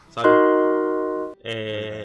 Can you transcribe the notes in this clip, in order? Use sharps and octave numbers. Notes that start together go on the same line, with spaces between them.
D#4 F#4 A#4 D#5 C6 F#6